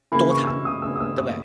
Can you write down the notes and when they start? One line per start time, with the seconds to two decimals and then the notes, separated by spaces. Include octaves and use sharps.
0.12 C#3 E3 A#3 B5
0.30 C#6
0.47 E6
0.65 D#6
0.82 E6
0.96 D#6
1.00 E6
1.18 D#6